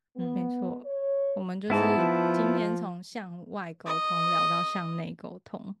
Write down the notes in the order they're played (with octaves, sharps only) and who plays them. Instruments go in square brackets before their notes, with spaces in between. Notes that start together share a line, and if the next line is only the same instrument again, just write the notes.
[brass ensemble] B3
C#5
[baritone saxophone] G#2 [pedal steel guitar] B3 E4 A5
[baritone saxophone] F3
[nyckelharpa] D#5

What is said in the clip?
嗯，没错，我们就是今天从向外沟通聊到向内沟通，